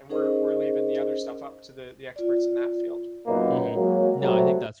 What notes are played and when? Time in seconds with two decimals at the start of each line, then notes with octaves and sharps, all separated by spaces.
0.09 C#4 D#4 G#4 A#4 C5 D#5
2.16 F4 D5
3.27 F#2 A#2 C#3 A#3 B3 D#4
3.75 F#3 G#3 A#3
4.21 G#2 C3 F#3 G3 A3